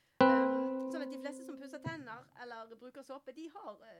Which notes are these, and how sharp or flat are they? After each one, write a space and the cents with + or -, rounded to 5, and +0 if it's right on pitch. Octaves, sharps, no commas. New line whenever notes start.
C4 +5 B4 +0